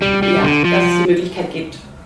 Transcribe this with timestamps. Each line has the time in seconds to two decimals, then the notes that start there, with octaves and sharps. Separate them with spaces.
0.02 G3
0.23 G3
0.43 D3
0.65 F3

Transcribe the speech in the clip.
ja, dass es die Möglichkeit gibt,